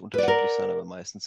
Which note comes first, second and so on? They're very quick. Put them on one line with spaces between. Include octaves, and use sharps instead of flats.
B4 D5 F#5 A#4